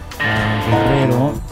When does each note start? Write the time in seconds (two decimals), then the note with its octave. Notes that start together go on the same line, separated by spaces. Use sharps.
0.21 D3 F3 A6 A#6
0.71 E4 A4 D#5 F#5 A#5
0.99 A2 E5